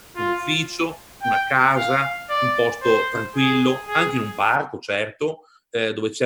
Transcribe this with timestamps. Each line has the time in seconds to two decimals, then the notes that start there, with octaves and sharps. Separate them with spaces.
0.16 F4
1.22 G5
1.76 F5
2.29 D5
2.83 C5
3.36 G#4
3.88 G#4